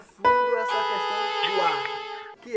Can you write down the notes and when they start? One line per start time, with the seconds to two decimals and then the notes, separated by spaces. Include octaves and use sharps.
0.25 B4
0.68 G#4 A4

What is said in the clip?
fundo essa questão do ar que